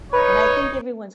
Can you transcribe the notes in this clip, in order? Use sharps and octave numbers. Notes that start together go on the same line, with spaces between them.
D#4 B4 C#5